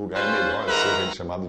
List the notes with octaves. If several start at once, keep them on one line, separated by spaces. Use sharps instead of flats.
G3 C#4 F4 B4 C5
G#2 D#3 A#4 B4 E5 A#5